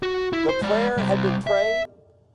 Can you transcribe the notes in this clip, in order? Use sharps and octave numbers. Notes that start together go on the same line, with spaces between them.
F#4
E4
C5
G#3 D5
C3 G3
E5